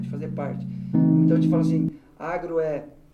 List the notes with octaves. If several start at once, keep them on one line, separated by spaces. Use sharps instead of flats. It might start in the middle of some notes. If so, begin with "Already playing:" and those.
Already playing: C3 F#3 A3
C#3 E3 A3 C4 D#4